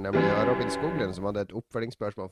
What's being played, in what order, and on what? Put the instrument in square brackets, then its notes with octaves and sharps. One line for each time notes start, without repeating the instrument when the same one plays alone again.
[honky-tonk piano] F#2 E3 G3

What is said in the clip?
Nemlig Robin Skoglund som hadde et oppfølgingsspørsmål.